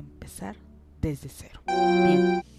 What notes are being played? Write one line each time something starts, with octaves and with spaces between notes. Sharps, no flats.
F#3 B3 F4 G5